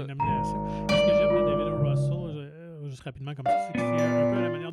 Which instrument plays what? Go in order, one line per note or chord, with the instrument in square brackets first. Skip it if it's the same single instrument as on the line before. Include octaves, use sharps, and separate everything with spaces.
[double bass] G#1 [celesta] A#5
[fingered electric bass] G3 A3 [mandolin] D5
[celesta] F4
[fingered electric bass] C#3
[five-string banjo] G3 F5
[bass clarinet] A#2 [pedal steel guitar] B3 D6
[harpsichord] D5
[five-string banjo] F4